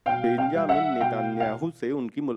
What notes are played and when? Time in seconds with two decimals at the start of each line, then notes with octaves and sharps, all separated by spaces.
0.06 B2 F5 G5
0.38 F5 G5
0.54 G3
0.69 E5 F#5
1.01 B2 F5 G5
1.40 F5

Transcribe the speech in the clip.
बेंजामिन नेतान्याहू से उनकी